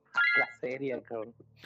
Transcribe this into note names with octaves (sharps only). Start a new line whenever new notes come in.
F6 G#6 B6 C7